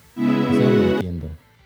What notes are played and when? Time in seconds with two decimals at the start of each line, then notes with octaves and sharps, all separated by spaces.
0.15 C#3 G#3 B3 E4 E5
0.53 F#4 F#5